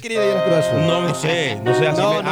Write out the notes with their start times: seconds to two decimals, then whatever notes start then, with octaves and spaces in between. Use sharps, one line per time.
0.13 C3 C5 D#5
0.52 F3
0.89 C3
1.27 F3
1.64 C3 D#4 F#4
1.90 D#4
2.03 C3